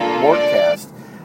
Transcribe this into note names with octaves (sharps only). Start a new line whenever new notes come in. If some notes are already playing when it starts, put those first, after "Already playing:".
Already playing: A#3 D4 F4 A4
D5